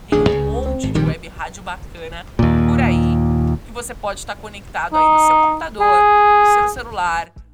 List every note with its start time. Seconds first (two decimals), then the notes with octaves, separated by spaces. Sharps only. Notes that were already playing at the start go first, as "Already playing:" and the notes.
0.12 D1 A1 D4 G#4
0.28 C#2 C#3
0.66 C4
0.83 G#1
0.95 A#1 C3 D#3 G3
2.39 D#2 A#2
4.93 D#4
5.81 G#4